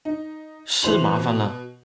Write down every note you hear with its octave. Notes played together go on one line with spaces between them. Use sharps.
D#4
E3 B4 C5 F7 F#7
B2